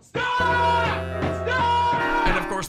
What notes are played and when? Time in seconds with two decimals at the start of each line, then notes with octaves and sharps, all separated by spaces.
0.40 F2 C3 E4 F#4 B4
1.12 F#4 G#4 D#5 E5
2.00 G3 C#4 D#4 F4